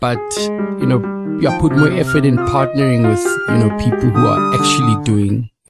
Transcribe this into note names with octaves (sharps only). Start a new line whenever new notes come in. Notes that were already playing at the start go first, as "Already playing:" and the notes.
G#4
G#3
G3
G3
G3
D#3
F3 G5
C3
F6
C3
F6
C3
F4 D#6 F6
D#5
D#5
F4
G4 F6
G#3
G#3
G4
D3 D#6
G3
D3
D3